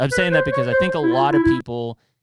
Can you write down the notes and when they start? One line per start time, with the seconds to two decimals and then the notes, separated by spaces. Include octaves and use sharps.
0.12 B4
0.32 C5
0.52 C#5
0.72 C5
1.03 E4
1.12 F4
1.32 E4
1.43 E4